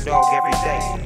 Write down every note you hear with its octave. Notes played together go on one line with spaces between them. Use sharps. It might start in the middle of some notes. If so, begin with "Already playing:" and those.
F#5 G5 C6